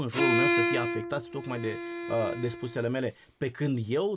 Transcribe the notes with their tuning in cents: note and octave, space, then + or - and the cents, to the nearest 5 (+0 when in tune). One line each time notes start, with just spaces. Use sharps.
F4 -25
F4 -30